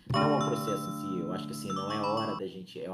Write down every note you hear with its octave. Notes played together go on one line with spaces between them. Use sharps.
D3 A3 D4 C#6
E6
E6
E6
D6
C#6
B5
C#6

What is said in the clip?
não ao processo em si, eu acho que assim, não é hora da gente, eu